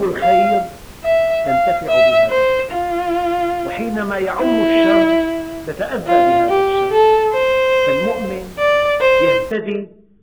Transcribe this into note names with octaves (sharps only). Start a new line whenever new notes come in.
F5
E5
F5
E5
C5
F4
E4
F4
G4
A4
C5
D5
C5